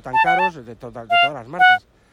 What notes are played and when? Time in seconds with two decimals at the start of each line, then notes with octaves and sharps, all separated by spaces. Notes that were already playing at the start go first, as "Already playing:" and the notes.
0.13 A5
0.26 F#5
0.39 A5
1.10 F5
1.59 F#5